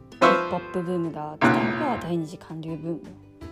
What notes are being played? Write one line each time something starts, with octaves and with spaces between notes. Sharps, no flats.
F3 B4 C5 E5 F5 C#6
B1 E2 A#2 C#3 F#6